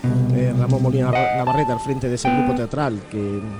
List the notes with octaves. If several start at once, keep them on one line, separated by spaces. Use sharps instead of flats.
C2 F2 B2
D#5 F#5
A5
B3 G5